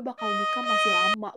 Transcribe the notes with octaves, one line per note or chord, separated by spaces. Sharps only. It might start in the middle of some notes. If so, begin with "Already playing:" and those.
D#5
D#5